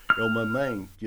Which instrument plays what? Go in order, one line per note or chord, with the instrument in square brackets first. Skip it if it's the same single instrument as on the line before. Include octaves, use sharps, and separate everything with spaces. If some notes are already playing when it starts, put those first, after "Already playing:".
[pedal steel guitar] F6